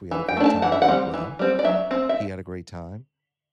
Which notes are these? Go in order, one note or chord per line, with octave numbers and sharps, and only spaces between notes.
E3
G5
A3 D4
A5
E3 F#5
E5
F#5
G3 C4
E3
G3 C4
D5
F#3 E5
C4
E5